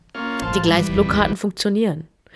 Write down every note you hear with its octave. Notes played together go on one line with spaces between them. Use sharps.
A#3 C#4 F4
A1 C5 F5 A5
G#2 E3 G3 B4
E1 F2
G1 D2 G2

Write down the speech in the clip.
Die Gleisblockaden funktionieren.